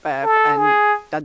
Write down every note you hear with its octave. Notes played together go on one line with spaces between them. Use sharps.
A4
G#4